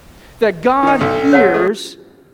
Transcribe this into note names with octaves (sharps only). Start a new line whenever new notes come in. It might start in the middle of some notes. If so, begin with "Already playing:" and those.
D#3 D#4
B1 D3
G#3 C#5 F#5 A5
G#3 A3 D#6